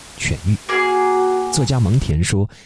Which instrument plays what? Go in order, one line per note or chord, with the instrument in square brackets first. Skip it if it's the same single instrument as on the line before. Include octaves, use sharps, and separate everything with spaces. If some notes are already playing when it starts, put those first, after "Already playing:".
[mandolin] A#3 G#4 [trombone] F#4